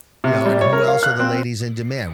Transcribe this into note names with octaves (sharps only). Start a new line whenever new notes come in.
C3
G3
C#5
A#4
F5
F#6
C4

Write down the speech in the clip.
You know, and who else are the ladies in demand?